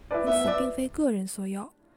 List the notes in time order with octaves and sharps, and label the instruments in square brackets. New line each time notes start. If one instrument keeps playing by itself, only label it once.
[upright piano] E4 B4 D5
[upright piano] B3 [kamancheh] E5
[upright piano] E4 B4 D5